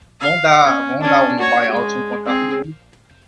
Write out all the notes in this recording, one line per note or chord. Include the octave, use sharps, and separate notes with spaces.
F5
C#4
C#4 D4
F#4 C#5
G#3
C4 G#4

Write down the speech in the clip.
vão dar, vão dar um buyout no contrato dele.